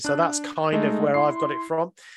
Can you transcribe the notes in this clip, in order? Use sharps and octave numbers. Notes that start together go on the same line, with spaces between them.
D4 F#6
G#3 A3 D#4 D#5
E4 C6 C7
C6